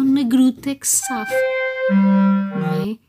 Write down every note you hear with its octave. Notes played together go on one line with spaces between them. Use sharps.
G5
C5
G3
D#3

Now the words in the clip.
na gruta é que se safa. Não é?